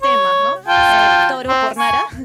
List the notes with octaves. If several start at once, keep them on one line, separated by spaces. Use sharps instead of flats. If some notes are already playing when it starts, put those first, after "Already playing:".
C#5
F4 G5 A5
C4
G#5 C#6